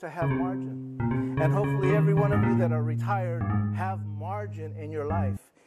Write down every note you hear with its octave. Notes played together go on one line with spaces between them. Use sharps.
C#3
C3
A#2
C3
C#3
C#3
C#3
D#3
C#3
G#2
A#2
G2
G#2
G2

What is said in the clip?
to have margin. And hopefully, every one of you that are retired have margin in your life.